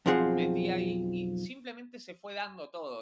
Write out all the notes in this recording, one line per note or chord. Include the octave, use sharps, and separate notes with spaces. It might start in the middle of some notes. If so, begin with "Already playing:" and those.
B1 F2 F3 C4 G#4 F#5